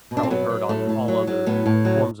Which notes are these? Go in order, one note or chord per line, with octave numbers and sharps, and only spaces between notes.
B2
D4
C4
F#3 B3
F#3
A2 A3
A2
F#3
F#3
A2 B3
A2
F#3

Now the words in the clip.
probably heard on all other forms